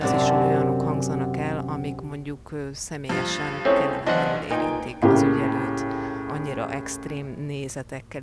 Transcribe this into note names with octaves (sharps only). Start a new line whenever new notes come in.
F#2 C3 D4
G2 F3
A3 C4 C#4 E4 G#4 C#5
B1 E3 D4 C5 D#5 F5 F#5
A#2 D#4 G#4 B4 G5 G#5
A2 C#3 A#3 G4